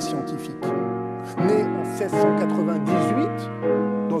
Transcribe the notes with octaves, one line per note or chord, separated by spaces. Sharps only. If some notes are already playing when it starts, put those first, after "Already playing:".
Already playing: D#3 F#3 A#3 E4
A#2 F#3 A#3 C#4 G#4
A#2 F#3 C#4 E4
D#3 G#3 D#4 G#4
A#2 A#3 D#4
G#3 B3 D#4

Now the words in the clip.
scientifique. Né en 1698 dans